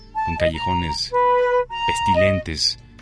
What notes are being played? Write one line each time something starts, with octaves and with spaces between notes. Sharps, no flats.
A5
D#5
A#5
B4
A#5
D#5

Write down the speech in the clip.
con callejones pestilentes,